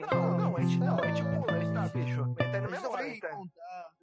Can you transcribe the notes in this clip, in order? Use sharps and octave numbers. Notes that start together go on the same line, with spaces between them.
C3 F3 C5
C3 F3
C#5
A2 E3 D5
A2 E3 D5
B2
B2 D5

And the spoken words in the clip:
Não, Não, não, a gente, tá- não, a gente pula, a gente tá, gente- bicho. A gente tá indo a gente tá- contar.